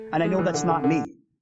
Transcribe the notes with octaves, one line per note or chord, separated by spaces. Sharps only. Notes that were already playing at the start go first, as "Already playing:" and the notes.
Already playing: A3
G#3
E3
D3
D3
D3